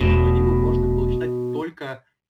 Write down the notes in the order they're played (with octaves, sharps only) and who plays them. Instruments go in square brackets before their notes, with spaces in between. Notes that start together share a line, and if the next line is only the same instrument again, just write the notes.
[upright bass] E1 A3 [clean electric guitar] B2